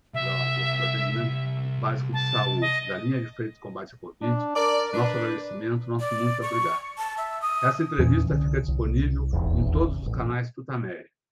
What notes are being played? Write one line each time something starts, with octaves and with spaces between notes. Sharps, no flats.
C2 E5
A5
D#5
D4
A#4 D5
D4 B4 D5
D5
C#6
A5
E5
D#6
E2 A#2 E3 C#4
C2 D3
C2
D#1 G#1 E2
A1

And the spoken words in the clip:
do, do, atendimento básico de saúde, da linha de frente de combate à Covid. Nosso agradecimento, nosso muito obrigado. Essa entrevista fica disponível em todos os canais Tutameia.